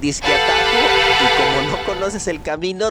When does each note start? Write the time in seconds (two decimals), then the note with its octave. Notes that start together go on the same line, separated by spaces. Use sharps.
0.23 G4 A4 B4 F5 F#5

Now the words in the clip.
disque atajo y como no conoces el camino,